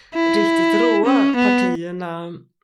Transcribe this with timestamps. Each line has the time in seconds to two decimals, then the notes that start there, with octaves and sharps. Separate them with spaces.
0.14 E4
1.05 C#4
1.36 B3